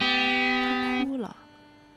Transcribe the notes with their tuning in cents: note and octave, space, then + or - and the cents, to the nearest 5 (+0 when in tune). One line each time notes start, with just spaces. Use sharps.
B3 +30 G4 +0